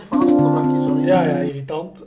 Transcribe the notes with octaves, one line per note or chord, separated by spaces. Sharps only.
C4 D4
F4
D4
D3
C4
C4
F3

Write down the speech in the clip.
je verhaal, ik onderbrak je, sorry. Ja, ja, irritant.